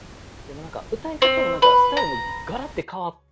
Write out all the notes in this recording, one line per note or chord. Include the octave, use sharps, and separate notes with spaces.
C4
B4
A#5